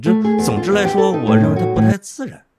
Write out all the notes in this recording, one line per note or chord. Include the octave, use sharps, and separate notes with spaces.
A3
G#4
E2
F4
E2
G4
A4
D#4
A2
F#2
F#4
A2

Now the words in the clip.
这总之来说，我认为他不太自然